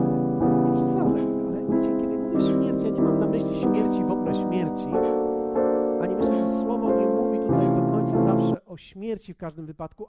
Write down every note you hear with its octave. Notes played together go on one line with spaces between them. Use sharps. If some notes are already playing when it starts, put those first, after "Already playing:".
Already playing: C#3 E3 G3 B3
C#3 E3 G3 B3
G#3 C4 E4
G#3 C4 E4
D#3 G3 C4 E4
D#3 G3 C4 E4
G3 B3 D#4
G3 B3 D#4
A#3 D4 F#4 A4 C5
A#3 D4 F#4 A4 C5
A3 C#4 F4 A4 C5
A3 C#4 F4 A4 C5
C3 E3 A3 C#4 F4
C3 E3 A3 C#4 F4